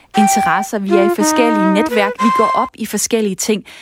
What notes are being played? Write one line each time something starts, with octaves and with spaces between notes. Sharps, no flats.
G5
F4
D#4
B4
C6